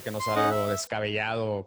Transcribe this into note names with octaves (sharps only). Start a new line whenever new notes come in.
C6
C#4 D#4 D#5 F#5
E5
E5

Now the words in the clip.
que no sea algo descabellado,